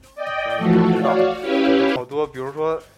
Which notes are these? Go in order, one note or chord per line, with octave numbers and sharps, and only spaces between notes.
D5 D#5 G5
E3 F3 A3 F#4 A4
F#4 C#5 D5 F5
C#4 E4 G4 B4 C#5 F5